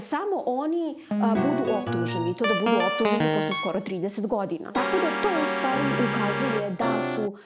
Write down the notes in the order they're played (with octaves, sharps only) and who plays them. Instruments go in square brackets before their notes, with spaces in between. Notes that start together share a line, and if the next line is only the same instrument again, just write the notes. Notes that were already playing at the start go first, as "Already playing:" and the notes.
[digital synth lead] G#3
[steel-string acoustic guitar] C3 F#3 E4 [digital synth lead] F#4
[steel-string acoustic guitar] B3 C#5
[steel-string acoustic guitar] A#2 [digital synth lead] F#6
[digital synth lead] A#5
[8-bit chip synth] D5
A#3
D5
G#3
D#3
C#6
[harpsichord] F#3 A#4 [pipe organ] G3 A#3 C#4
[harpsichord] F#3
C#2
[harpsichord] C3 F#3 F4 [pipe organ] D4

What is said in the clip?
samo oni a, budu optuženi i to da budu optuženi posle skoro 30 godina. Tako da to u stvari ukazuje da su